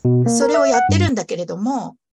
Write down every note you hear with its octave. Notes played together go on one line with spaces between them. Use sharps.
B2
A#3
A#4
E5
F#5
G2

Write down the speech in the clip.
それをやってるんだけれども、